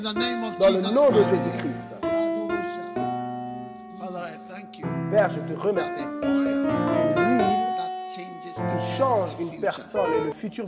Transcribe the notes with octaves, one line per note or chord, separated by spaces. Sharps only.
F4
A#2 F3
E4
F4
B2 F#4
C3 E3
F4
D4
C#4
C#4
D#4
A#2 F3 D4
E4
D#4
F4
F#4
A2 F3
B4
A#4
A4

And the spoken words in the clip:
the name of dans le Jesus nom de Christ. Jésus-Christ. Père, je te that remercie the oil que l'huile that changes a qui change person's une future personne et le futur